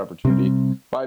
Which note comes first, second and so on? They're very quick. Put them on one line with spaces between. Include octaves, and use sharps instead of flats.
C3 C4 G3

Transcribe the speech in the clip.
opportunity by